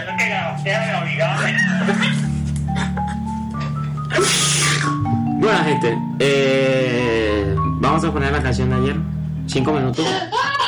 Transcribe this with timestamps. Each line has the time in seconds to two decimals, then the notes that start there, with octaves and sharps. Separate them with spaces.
0.09 F#3 A5
0.30 D3 G#5
0.52 D3 G5
0.73 F#3 G5
0.95 D3
1.16 D3
1.38 A3
1.60 F#3
1.82 A3
2.03 D3
2.25 D#2
2.46 D3
2.68 F#3 G5
2.89 D#2
2.97 G#5
3.11 A3
3.26 A5
3.33 A3
3.54 D3 D6
3.75 D3 E6
3.97 D3 D#6
4.19 F3 E6
4.40 D3 D#6
4.62 D3 D6
4.83 D4 C#6
5.05 A#3 G5
5.26 D4 F#5
5.48 F3 A5
5.70 D3 A5
5.91 A#3 A#5
6.13 D3
6.35 A#3
6.56 D3
6.78 D4
6.99 D#2 B5
7.21 D#2
7.29 C6
7.43 D#3
7.57 C#6
7.65 C4
7.86 G3 C#6
8.08 D#2
8.29 D#2
8.51 G3
8.72 G3 D6
8.94 D#3
9.15 D#3
9.38 C4
9.59 G3 G#5
9.66 F5
9.73 F#5